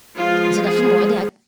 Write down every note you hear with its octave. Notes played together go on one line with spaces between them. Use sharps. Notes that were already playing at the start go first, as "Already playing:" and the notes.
F3 G#3 B3 F4
G#4